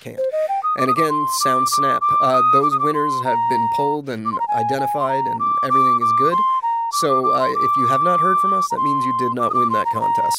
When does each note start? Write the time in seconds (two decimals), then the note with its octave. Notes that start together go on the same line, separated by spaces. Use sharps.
0.18 C5
0.32 D#5
0.49 G5
0.63 D#6
0.78 D6
0.88 D#6
0.96 D6
1.10 C6
1.40 D6
1.71 D6
2.01 D6
2.33 D#6
2.63 D6
2.71 D#6
2.80 D6
2.94 C6
3.25 A#5
4.26 D6
4.32 C6
4.40 A#5
4.48 G#5
4.78 G#5
5.00 C6
5.09 A#5
5.40 D6
5.70 D6
6.01 D6
6.31 C6
6.63 A#5
6.93 D6
7.09 D6
7.23 D6
7.40 C6
7.55 D6
8.70 A#5
8.77 C6
9.40 D6
9.50 D#6
9.54 D6
9.70 C6
9.85 A#5
9.95 C6
10.01 A#5